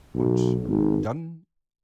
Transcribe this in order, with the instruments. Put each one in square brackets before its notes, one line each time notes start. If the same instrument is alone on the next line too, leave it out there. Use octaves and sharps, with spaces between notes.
[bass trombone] B1
G#1